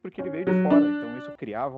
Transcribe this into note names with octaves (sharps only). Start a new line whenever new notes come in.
C#4
F#3
D4